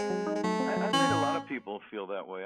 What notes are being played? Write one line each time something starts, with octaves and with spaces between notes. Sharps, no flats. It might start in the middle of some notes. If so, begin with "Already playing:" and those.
Already playing: G#3 C4
F#3
D#4
G#3
F#3 A3
C4
F#3
E3 C#4
A2